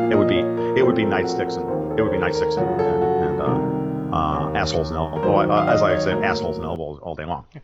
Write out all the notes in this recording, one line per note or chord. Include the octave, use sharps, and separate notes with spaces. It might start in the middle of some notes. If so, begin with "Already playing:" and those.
Already playing: A#2 F3 A#3 F5
D#5
C#5
A#4
A2 F3 A3 C4 C5
A#4
F#4
A#4
D#2 D#3 A#3 C5
A4
C#5
C5
A#4
A#4
F#2 C#3 F3 F#4
A4
F#4
F#4
C2 C3 D#3 A#4
D#2 D#3 A#3
A#4
F#2 D#3 F#3 C5
F5
D#5
C#5
A2 F#3 A#3 A#4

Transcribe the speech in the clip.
It would be it would be nightsticks and it would be nightsticks and and and uh, uh, assholes and elbows. Oh, uh, as I say, assholes and elbows all day long.